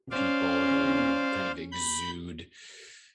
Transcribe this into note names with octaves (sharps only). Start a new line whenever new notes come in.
C#4 C5 D5 F5
B5 G6